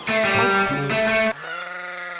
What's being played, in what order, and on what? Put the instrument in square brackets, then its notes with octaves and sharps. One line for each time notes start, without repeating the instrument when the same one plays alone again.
[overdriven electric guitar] A3
G3
A3
A3